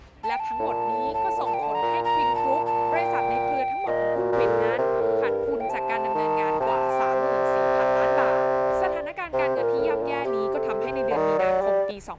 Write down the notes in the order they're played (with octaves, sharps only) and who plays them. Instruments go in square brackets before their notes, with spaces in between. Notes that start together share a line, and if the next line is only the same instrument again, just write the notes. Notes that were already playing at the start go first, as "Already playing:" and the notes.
[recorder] A5
G5
A5
[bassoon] A2
A#2
A2
[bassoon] A2 [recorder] A5
[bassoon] A#2
[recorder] A5
G5
[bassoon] D3 [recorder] A5
[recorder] A#5
[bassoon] A#2
[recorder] A#5
A5
A5
G5
[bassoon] A#2 [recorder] D#5
[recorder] F#4
[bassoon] A#2 [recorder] G4
[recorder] A4
C5
[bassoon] C3 [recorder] A#4
[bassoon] A2
G2
A2
[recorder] G5
[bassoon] C3 [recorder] A5
[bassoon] D#3
[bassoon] C3 [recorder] A5
[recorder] A#5
A5
G5
C5
D5
[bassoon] C3 [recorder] C5
[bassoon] A#2
[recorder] A#4
[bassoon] A2
A#2
[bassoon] C3 [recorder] G4
[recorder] A4
C5
[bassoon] D3
[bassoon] D#3 [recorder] D5
[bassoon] F#3
G3